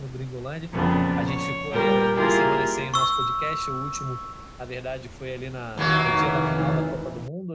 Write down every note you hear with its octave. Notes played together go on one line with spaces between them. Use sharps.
F2 A#2 C#3 B3 C4 D4
C#5
A#2 G3 A#4 G5
A#3 E4 F4 G4 G#4 A#4
C#6 E6
F1 D#2 D#3 E3 F#3 A#3